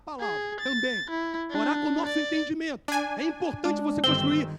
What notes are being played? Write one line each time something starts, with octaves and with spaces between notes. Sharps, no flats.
G#4
A6
E4
D4
D5
D4 G#5
G#3 D4
G1 D#3 C4 E6 G7